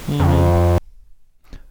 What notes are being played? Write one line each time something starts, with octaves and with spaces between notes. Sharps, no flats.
F2